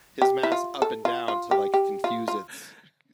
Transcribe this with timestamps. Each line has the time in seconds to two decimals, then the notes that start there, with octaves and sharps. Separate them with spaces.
0.22 G4
0.43 E4
0.52 F4
0.82 A4
1.05 F4
1.28 F4
1.51 G4
1.74 G4
2.04 F4
2.28 F4